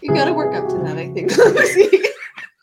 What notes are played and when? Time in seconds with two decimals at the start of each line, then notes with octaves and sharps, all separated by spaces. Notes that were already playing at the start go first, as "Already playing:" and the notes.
0.08 C3 E3 G#4
0.42 G#4
0.58 G4
0.65 F#4
0.77 C#3 F3
1.44 C3 E3 F#4